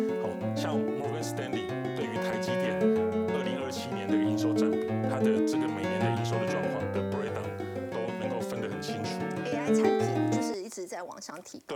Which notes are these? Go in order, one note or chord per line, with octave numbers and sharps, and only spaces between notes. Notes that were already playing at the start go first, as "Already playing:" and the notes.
Already playing: A3
F#3
C4
A2
D4
A3
F#4
A#2
D4
G3
F#4
C3
F#4
A#3
F#3
F#3
F#3
D3
A3
F#2
A3
F#3
C4
F#2
A#3
G3
D#4
A2
D#4
A3
F#4
A2
C4
A3
D#4
D#3
A#3
F#3
A#2
A#2
F#3
D3
C4
G2
G3
D3
G2
G2
F#4
C4
F#3
F#3
C4
G3
D3
D3
A#3
F#3
D3
D3
D4
A3
G4
A#2
D#4
A#3